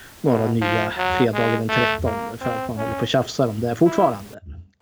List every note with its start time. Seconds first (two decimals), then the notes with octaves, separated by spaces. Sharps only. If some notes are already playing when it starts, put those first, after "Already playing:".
0.25 B2
0.62 F3
0.98 F#3
1.34 G#3
1.69 A3
2.05 A#3
2.41 C4
2.77 C#4
3.85 E4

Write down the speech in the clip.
några nya fredagen den 13. För att man håller på och tjafsar om det fortfarande.